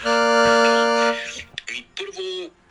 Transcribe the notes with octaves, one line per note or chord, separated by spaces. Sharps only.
A#3 D5 F6 F#6